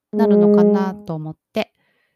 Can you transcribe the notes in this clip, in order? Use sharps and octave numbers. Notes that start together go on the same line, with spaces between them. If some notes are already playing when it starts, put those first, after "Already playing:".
G#3